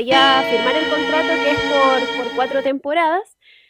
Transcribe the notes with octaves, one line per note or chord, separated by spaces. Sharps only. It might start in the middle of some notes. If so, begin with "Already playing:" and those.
C#4 E4 A#4